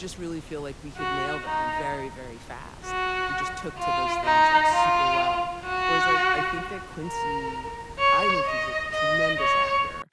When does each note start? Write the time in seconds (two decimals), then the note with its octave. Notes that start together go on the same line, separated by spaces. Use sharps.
0.97 F#4
1.44 D#4
2.85 F#4
3.78 F4
4.24 D#4
4.72 F4
5.65 F#4
7.05 A#4
7.99 C#5
8.46 D#5
8.92 D#5
9.39 C#5